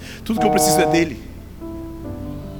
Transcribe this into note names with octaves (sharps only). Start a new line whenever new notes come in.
D#3 F#5